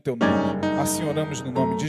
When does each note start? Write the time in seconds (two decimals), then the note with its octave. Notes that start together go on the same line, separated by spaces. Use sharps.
0.21 F#1 G2 C#4 D#4 D5 G#6
0.63 D#4
1.55 F#2 A3 A#5